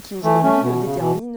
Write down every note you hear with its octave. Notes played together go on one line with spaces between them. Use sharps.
E3 A3
A3 C#4
B2
C#3
B2 E3